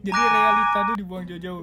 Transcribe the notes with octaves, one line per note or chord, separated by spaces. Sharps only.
G#5 A#5 D6 F#6 A#6 D7